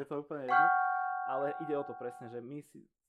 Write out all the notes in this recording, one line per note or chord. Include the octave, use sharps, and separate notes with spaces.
F#5 G5 C#6 F6 G6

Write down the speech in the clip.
je to úplne jedno. Ale ide o to presne, že my si